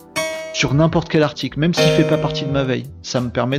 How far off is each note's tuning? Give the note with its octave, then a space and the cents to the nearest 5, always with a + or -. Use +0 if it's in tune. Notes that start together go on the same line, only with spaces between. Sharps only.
D#4 +40 C#6 +0
D#3 -10 C4 -5